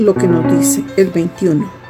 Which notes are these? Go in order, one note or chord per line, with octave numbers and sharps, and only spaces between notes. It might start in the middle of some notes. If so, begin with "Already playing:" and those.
B2
B2
C#4